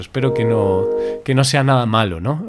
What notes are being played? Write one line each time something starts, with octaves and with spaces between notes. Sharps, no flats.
G#3 C4 D#4 F#4 A#4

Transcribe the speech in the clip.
Espero que no, que no sea nada malo, ¿no?